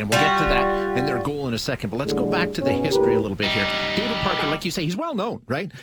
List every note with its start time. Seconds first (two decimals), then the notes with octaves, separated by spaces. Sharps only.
0.12 G3 F4 F#4
2.05 A2 D3 G3 G#3
2.60 G#2 B2 B3 C#4
2.91 D2 A2 A#3 G4 A#4 B4
3.43 G3 D#4